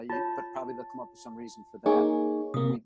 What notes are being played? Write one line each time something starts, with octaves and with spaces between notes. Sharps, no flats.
F4 C#5 A5
A#3 D#4 G#4 C#5 G#5
C3 A#3 D#6